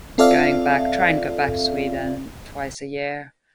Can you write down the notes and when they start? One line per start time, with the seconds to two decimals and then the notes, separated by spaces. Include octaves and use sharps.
0.18 C4 F4 A4 D5 E5 F5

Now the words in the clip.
going back, trying to go back to Sweden twice a year.